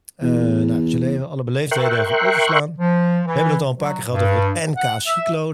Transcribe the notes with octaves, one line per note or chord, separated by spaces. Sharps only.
E2
A#4 E5 G5 C6 C#6 F#6
F3
E3
F#3
G2
F#5
E5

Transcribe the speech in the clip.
Eh, nou, we zullen even alle beleefdheden even overslaan. We hebben het al een paar keer gehad over het NK Cyclo.